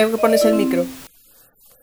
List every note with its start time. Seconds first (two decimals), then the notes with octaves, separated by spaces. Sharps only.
0.18 D#5
0.30 D5
0.41 E4
0.53 C4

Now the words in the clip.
pones el micro.